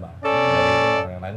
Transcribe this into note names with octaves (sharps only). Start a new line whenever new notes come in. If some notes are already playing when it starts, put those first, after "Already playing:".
C#4 A4 D5